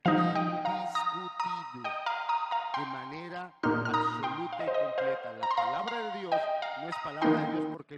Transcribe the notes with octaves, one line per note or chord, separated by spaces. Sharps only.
F3 D#4 C5 F5
D#5 G5
F5 A#5
A#5 D#6
A#5 D#6
D#5 G5
F5 A#5
A#5 D#6
F5 A#5
G5 C6
A#2 A#3 D#4 C6 F6
F6
A#5 D#6
G5 C6
F5
D#5
C5
D#5
C5 F5
A#5
C6
F5 A#5
F5 A#5
D#5 G5
F5 A#5
A#5 D#6
D#3 A#3 D#4 G5 C6